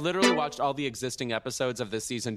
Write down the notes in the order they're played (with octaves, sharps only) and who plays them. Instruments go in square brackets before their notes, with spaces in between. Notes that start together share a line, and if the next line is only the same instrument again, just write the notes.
[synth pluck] B3 A4 D5 B5